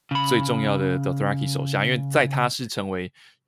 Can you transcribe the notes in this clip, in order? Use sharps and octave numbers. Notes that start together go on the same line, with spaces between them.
C#3 B5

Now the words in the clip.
最重要的 Dothraki 手下，因为在她是成为